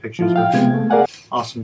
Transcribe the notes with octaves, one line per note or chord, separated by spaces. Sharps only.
F3 E4 F4
F5 G5
C3 G#3 B3 G#6
A3
G#4 A#4 D5 F5 F#5 G#5